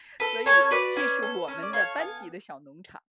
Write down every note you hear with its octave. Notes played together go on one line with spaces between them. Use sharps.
A4 B4
C#4 A4 C#5
C#5
F#4 B4 D5
C#4
A4
C#4
D5
A4 C#5 F5
B3 F5 G#5